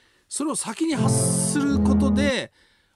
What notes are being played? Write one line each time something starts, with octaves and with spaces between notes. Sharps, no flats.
A2 C3 F3 A3
E2 G#2 G#3